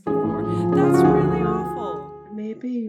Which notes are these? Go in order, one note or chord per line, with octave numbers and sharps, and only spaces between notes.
A1 G#4
A2
F3
F3
C#3 G#4
F4
F3
F#4
D2 G#4
F3